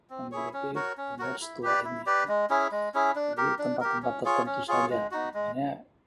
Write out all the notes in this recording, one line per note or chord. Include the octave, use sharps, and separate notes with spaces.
C4
E4 G#4 C#5
C#4
F#4 A#4 C#5
C#4
F#4 A#4 C#5
E4
G4 B4 D5
E4
G4 B4 D5
G#3
C#4 E4 G#4
G#3
C#4 E4 G#4
D4
G4 A#4
D4
G4 A#4
C#4
F4 G#4 C#5
C#4
F4 G#4 C#5
G#3
B3 D#4 F#4
G#3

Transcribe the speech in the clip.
memiliki umur setua ini ya. Jadi tempat-tempat tertentu saja. Makanya